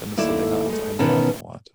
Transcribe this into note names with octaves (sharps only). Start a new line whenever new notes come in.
D#2 A3 E4 D5
G#3 A3
B2 D#3 E3 B3 C#4 A5